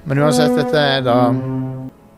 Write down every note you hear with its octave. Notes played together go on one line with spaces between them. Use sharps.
B3
C3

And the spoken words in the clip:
Men uansett, dette er da